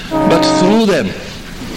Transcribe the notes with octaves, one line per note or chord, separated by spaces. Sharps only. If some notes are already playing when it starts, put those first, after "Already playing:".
C#3 F#3 D#4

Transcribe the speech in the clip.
but through them.